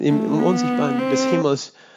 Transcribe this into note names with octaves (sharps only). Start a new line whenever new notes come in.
A3
B3
C4